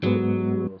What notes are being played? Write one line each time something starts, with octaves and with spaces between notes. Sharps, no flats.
G#2 F#3 G#3 B3